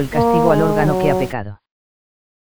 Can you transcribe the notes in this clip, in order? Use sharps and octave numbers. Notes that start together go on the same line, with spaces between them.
A#3
G#3
F#3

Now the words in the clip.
el castigo al órgano que ha pecado